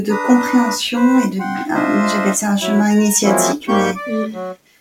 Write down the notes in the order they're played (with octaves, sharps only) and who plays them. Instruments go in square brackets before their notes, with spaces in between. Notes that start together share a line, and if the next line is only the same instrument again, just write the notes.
[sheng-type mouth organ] D4 B4 A#5 D#6
B4 C5
F#5 G5 C6
D4 F4 C5 D#5 E5 C6
[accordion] F#3 E4
A#5
F3 F#3 G#3 A#3 C4 E4
G#2 G3 A#3 G4 C#6 G6
D5
F#3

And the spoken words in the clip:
de compréhension et de, ah, moi j'appelle ça un chemin initiatique, mais Mm.